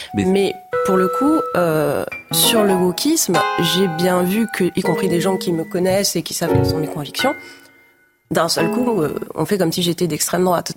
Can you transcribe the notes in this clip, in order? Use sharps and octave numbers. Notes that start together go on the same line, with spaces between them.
F#5
B4 E6
D7
E3
A3 C4 A#4
E4 F#4 D#5 F5 F#5
E5 G#5 B5
G#4 C5 G5 F#6
G#3 A#4 B6
C#4 F#4 A4 A#4
F#6 C7
A3 G#4 B5 E7